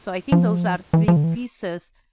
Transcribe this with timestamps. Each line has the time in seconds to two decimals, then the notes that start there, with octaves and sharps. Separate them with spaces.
0.32 F3
0.93 E3
1.08 F3
1.16 D3
1.24 E3